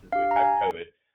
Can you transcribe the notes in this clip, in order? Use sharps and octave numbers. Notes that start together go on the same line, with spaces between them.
D4 G4 F5
A#5
G#5